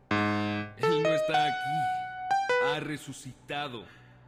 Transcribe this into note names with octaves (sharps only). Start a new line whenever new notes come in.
G#2
A4
D#5
F#5
G5
B4